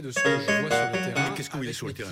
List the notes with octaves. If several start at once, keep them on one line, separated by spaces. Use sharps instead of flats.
C#5
C#3 A#4
G#3 C#5
A#2 F#5
F#3
C#3 F#5